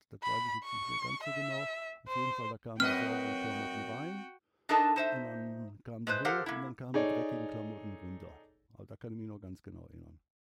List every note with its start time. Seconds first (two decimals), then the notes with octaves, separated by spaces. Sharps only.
0.23 B5
0.64 C#6
1.23 E5
2.08 C5
2.80 F#2 C4 F#4 B4 D#5 G5 F6
4.69 D4 D#4 A4 A#4 D#5 A5
4.96 D#4 C5 E5
6.07 G#3 B4 C5
6.25 G4 A4 A#4 C5 F5 F#5
6.46 A#3 E4
6.94 D#4 G#4 A4 C#5 D5